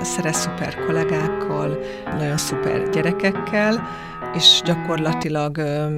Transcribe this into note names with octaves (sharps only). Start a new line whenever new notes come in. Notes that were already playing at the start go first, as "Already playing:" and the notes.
Already playing: F3 B3
F2
C3
G#3
C4
D2
C3
G#3
E2
E2
B2
E3
B3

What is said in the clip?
Szerez szuper kollégákkal, nagyon szuper gyerekekkel, és gyakorlatilag